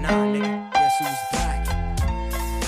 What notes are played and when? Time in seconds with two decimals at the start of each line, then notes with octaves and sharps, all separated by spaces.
0.09 G#3
0.75 G5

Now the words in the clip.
nah, nigga. Guess who's back?